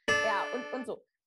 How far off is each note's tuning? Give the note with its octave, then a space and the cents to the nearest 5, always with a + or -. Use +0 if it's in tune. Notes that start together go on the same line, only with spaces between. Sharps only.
D4 +0 A4 -25